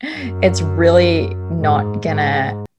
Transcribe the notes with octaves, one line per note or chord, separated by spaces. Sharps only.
F#2
G#2
G#2